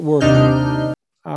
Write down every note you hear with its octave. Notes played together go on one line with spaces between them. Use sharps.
D#2 C3 D4 D#4 F6 G6